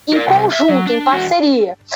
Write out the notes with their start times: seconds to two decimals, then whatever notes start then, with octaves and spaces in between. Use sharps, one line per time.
0.13 A#4 D5
0.27 C2
0.53 E5
0.69 F#3
0.87 D4
1.12 E2 F#4